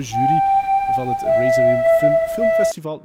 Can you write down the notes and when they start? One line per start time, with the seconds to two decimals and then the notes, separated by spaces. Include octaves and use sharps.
0.12 G5
1.25 E5
2.37 E5